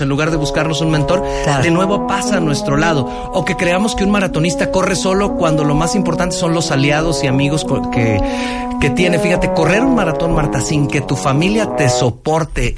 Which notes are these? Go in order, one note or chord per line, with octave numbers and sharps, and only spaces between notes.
C#3
C#3
C#3
E3
B3
G#3
G#3
B3
C#4
B3
C#4
B3
F#3
E3
C#3
F#3
B3
C#4
B3
G#3
F#3
E3
C#3
G#2
G#2
F#2
G#2
B2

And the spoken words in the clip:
en lugar de buscarnos un mentor, Claro. de nuevo pasa a nuestro lado. O que creamos que un maratonista corre solo cuando lo más importante son los aliados y amigos que, que tiene. Fíjate, correr un maratón, Marta, sin que tu familia te soporte